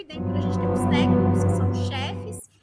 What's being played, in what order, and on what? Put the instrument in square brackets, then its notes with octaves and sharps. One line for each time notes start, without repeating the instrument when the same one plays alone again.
[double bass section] F#1 G2 F3 F#3 B3